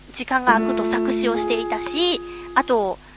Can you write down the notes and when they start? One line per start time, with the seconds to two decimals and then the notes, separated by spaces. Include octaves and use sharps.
0.48 A3 F4
1.34 G#4